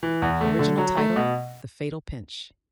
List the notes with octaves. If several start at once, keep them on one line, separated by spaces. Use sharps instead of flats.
E3
E2
A3
D3
F#3
A3
B2